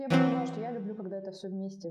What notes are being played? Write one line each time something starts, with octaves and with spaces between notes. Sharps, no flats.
E3 F#3 C4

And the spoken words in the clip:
я бы сказала, что я люблю, когда это все вместе